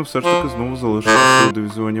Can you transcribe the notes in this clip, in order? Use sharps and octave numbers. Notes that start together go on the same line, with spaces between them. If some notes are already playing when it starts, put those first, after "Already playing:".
F3
A2
C3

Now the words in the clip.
все ж таки знову залишитися у дивізіоні